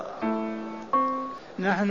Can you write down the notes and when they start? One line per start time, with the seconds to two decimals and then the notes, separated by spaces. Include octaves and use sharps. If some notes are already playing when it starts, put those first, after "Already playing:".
0.22 A3 E4
0.93 C4 C#6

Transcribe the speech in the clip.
نحن